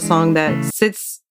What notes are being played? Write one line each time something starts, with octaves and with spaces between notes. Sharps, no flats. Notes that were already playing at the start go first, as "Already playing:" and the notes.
Already playing: E3 G#3 D4
C#3 E3 A3